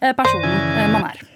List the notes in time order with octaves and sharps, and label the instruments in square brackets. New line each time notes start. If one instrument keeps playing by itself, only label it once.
[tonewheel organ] F#2 D#3 D5 [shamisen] C5
[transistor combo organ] C#3 E3 G#5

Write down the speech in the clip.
personen man er.